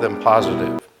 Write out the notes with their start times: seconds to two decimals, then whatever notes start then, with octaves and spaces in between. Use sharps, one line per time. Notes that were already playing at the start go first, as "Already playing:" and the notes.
Already playing: G#3 B3 D4 G4 A#4
0.39 B2 G3 B3 E4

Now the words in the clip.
them positive,